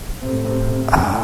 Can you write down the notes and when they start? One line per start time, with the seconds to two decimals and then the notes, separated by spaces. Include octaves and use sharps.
0.22 A2 C3 C4
0.45 C3 C4
0.68 C3 C4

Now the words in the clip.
uh,